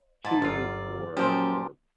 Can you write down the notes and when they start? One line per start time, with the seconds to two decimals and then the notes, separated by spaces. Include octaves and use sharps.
0.25 G#2 E4 A5
0.42 G1 F#2 F4 D5
1.17 F#2 A#2 F3 G4 C5